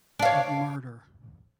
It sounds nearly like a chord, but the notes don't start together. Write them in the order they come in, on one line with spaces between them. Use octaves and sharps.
D4 F5 C#5